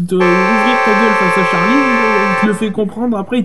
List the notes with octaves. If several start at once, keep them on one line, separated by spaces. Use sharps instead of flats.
G4 A4 C5 C#5 G5 A5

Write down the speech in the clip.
te- ouvrir ta gueule face à Charlie, il, il te le fait comprendre, après, il